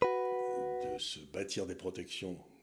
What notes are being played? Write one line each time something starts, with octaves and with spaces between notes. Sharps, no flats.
F#4 B4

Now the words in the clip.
de se bâtir des protections